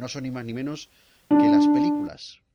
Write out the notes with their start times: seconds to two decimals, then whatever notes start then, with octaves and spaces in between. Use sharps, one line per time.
1.31 D4